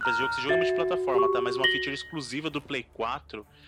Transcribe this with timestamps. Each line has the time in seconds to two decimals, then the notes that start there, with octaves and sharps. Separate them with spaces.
0.01 A#5 F6 F#6
0.49 F#4 E5 A6
1.14 G4 C#6
1.64 A#6 F#7 G7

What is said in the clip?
para esse jogo, esse jogo é multiplataforma, tá? Mas uma feature exclusiva do Play 4